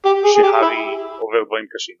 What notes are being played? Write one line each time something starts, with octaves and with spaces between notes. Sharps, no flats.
G4
G#4
G#4
G4
E4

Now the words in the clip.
שהארי עובר דברים קשים.